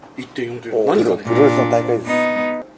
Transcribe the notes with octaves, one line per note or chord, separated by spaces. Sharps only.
A#2 D4
B3 D#4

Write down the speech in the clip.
1.4というのは何かでプロレスの大会です